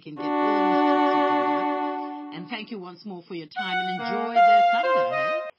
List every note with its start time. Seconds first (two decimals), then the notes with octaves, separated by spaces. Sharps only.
0.21 D4 F#4
3.57 F#5
3.99 A#3
4.36 F5
4.84 C5
5.12 D#5